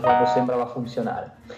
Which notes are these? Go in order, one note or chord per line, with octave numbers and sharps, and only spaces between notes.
D#5 F#5 A#5